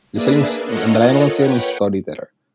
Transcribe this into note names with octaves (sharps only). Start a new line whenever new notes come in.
A#3 D4 G#4 B4 D5 E5
F4 A4 A#4 C#5 D#5 F#5
B4 C#5 F#5 G5